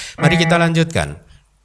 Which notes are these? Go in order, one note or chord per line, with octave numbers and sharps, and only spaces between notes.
E3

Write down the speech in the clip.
mari kita lanjutkan.